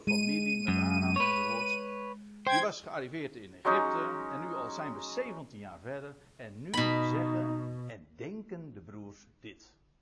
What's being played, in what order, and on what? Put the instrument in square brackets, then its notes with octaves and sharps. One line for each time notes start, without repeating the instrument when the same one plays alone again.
[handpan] G#3 [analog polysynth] D#7
[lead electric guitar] F#2
B4 C#5
[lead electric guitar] C5 [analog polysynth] G5 G#6
[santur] F#3 G#3 C#4 D#4
[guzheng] B2 B5 [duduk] D#4